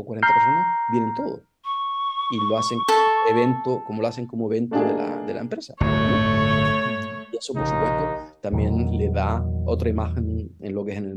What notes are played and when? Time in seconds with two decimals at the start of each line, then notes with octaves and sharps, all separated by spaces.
0.22 A#5 F6 G6 C7
1.64 C#6
2.88 A4
4.71 A3 A#3 D4 D#4 G4 G#4
5.80 D1 G1 D2 A3 C#5
7.56 A#1 D#2 C#3 D#4
8.52 E2 A#2 D#3 F#3